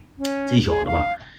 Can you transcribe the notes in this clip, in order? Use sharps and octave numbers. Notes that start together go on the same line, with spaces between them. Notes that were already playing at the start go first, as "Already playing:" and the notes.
C#4
G#4
F5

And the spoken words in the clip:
这小子吧，